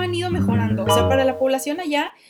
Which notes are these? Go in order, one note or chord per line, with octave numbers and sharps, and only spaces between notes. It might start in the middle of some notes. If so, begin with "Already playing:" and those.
Already playing: G#2
F#2
G2
A2
G#2
A2
G#2 A#4 D#5 G#5 B5 D6
F#2